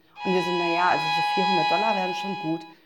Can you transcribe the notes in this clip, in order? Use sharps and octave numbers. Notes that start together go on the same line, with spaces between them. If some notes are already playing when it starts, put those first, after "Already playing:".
G#5 B5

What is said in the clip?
Und wir so, na ja, also so 400 Dollar wären schon gut.